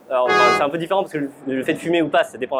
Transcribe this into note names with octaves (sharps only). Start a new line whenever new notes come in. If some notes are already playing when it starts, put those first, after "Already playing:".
G#2 E3 G3 F#4 G#4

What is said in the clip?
enfin, c'est un peu différent parce que le, fait de fumer ou pas, ça dépend